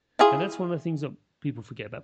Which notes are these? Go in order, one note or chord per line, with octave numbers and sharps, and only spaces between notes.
E4 F4 G#4